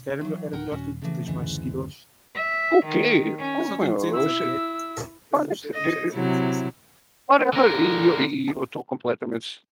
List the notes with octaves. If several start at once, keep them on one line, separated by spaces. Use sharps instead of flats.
E3 F#3
D1 A#4 F#5 G5
D#1 C#4 F#4
A2 C#3 E3
F#1 D2 G#2 C#3 E3
E5
D#3
C#4
E4 E6
D#5
C3 F#3 E4
D3 A#4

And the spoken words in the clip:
Que era, melhor- era melhor tu, tu tens mais seguidores. O quê? Só meu, 200, eu- ok? Olha, Uns- uns eh, 300, ou assim. Whatever. E eu estou completamente